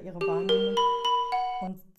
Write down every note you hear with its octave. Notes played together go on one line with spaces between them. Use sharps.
G4
A#4
B5
B5
F#5